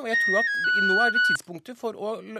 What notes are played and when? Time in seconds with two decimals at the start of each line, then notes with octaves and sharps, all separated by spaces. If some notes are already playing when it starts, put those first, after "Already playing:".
0.13 A#6
0.47 G#6
0.64 F#6
1.14 F#6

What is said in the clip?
Og jeg tror at nå er det tidspunktet for å